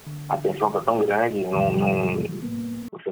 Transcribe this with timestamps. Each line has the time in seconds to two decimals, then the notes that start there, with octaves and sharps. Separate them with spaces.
0.07 D3
0.85 A#2
1.53 E2 G#2 C3 D#3 F3 G3
2.42 A2 A#3 B3